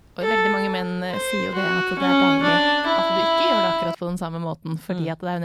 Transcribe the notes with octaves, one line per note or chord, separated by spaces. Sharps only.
A4
C5
F#4
C#4
D4
E4